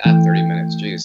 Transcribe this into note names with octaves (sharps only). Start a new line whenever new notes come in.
E3 A3 G5